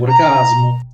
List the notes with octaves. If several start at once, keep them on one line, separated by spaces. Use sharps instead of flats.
A#5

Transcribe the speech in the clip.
orgasmo.